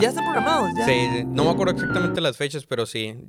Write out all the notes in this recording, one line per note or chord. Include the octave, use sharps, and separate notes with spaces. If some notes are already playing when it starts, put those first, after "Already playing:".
Already playing: C#3 F3 G#3
A5
F2 C3 F3 A#3 G5
A5
A5
C2 C3 F3 A#5
C#2 B2 G3 A#3 C#4
F#6
A#1 D#3 F#3 F6